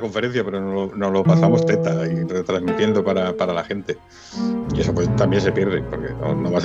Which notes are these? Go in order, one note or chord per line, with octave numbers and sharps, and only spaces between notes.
E3
A3
G3 A#3
G1 C#2 B2 D3
B1 A2 C#3 G#3 A3
D2 C#3
A#1 A#2 C#3
B2 E3 G3